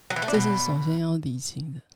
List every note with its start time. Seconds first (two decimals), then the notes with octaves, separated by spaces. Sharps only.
0.10 F#3
0.16 E3
0.22 A3
0.28 D4
0.34 B2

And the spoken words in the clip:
这是首先要理清的。